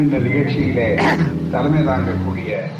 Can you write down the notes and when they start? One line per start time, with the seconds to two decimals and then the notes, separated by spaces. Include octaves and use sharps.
0.17 G2 B2
0.60 F#2 A2
0.81 E2 G2
1.89 F#2